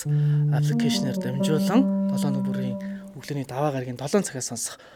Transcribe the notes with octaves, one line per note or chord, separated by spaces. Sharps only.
D3
A#3
G3
F#3
G3